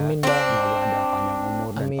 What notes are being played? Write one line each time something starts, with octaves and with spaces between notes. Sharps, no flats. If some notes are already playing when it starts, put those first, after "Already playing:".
C4 D4